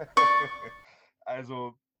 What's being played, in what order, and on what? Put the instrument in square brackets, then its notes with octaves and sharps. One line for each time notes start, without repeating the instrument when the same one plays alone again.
[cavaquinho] D5 C#6